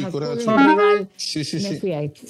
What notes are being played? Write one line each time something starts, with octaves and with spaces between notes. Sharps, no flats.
A3
C#4
D#4
G#4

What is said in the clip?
Japón es el rival. Sí, sí, Me fui ahí.